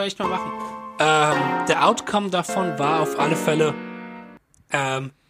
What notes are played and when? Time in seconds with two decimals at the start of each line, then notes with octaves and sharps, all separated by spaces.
0.23 A3 C5 A5 C6 C#6
1.32 F3 C4 D4 F#4 G#4 A#4 A#5
2.49 A3 C5 F5
2.83 C#4 F4 G4 G#4
3.19 F#3 A#3 D4 D#4 B4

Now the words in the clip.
wir echt mal machen. Ähm, der Outcome davon war auf alle Fälle, ähm,